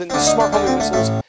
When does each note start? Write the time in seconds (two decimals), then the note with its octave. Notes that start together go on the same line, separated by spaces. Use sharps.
0.10 C4
0.14 D2 D3 D4
0.26 D#4
0.40 D4
0.53 D2 D3 D4
0.67 C4
0.80 A3
0.93 A1 A3
0.96 A2